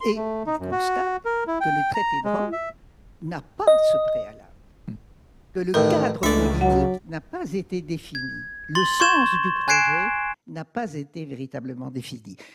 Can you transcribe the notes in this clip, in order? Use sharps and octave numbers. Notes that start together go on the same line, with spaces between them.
C6
A3
D#4
F#2
F#4
A#4
E4
G5
A#5
G#3
E5
D#5
A1 A2 D#3 A#4
C#2 A3 D4 D5 E5
F#3 F#5
G#6
C6 A6 F#7 G7
C6 C#6 G6 G#6 E7 G7
G#5 F#6 G#6 C7 D7 E7